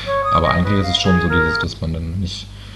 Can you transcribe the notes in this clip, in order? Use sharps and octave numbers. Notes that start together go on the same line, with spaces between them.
C#5
D#6
D#5
B4
F5
G#4
A#4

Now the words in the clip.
Aber eigentlich ist es schon so dieses, dass man dann nicht.